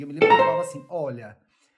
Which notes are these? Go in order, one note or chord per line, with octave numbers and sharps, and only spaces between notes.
A4
A#5
C5